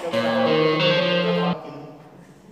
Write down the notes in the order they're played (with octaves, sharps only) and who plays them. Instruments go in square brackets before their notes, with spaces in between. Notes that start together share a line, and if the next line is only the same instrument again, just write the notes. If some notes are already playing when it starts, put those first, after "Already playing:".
[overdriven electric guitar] A#2 [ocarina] C#5
[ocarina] C#5
C5
[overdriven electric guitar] D#3 [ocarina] A#4
[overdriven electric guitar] F#3 [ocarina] C5
[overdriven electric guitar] F3
[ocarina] C#5
[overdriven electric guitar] F3
[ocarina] C5
A4
A4